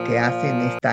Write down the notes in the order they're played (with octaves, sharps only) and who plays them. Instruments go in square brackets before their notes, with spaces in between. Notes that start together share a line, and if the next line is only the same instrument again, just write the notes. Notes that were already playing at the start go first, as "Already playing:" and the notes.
Already playing: [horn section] A#2 F3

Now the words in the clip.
que hacen esta